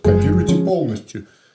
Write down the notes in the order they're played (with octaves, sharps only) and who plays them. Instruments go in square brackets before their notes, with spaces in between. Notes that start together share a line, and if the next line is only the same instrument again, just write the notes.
[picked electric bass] F#1 F#2 F3 [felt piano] G#3 G#4
[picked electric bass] F3 [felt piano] C#4